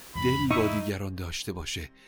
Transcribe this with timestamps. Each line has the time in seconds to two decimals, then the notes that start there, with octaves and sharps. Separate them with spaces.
0.15 E2 G#2 C3 B5
0.51 D#4 E4 E5 C#6 D#6